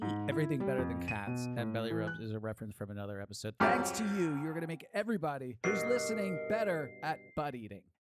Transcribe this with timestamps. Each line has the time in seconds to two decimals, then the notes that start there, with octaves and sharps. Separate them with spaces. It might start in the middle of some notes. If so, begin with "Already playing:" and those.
0.02 G#2
0.32 E4
0.60 G3
0.78 F2
1.08 D#7
1.27 B2
1.57 A2
1.90 E3
2.07 F#6
3.60 C2 F2 G#2 F#3 G4 D5
5.64 G2 B2 F#4 A#4 D#5 C7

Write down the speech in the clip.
Everything better than cats and belly rubs is a reference from another episode. Thanks to you, you're going to make everybody who's listening better at butt eating.